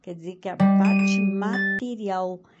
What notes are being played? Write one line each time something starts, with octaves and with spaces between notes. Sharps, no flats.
G3
D#7
D#7
A6